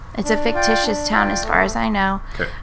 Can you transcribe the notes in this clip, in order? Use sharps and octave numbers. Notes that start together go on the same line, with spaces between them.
D4
F4 D5 G5
D4
F4 D5 G5
A3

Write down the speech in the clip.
It's a fictitious town, as far as I know, Okay.